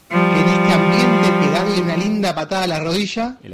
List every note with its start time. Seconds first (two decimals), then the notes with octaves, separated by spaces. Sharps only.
0.11 F3 G3